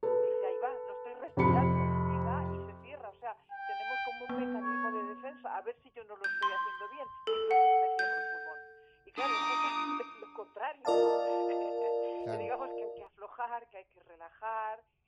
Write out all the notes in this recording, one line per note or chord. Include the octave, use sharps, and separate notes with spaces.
A4 B4
F2 C3 B5 C#7
G5
B3
C#5
G6
C6
A4
F#5
G6
D4 A#5 D6 D#6
F4 A#4 D5 D#5 F5 A5